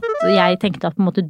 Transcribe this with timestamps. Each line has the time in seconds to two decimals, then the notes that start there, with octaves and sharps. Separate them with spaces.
0.03 A#4
0.08 A4
0.14 D5
0.20 E5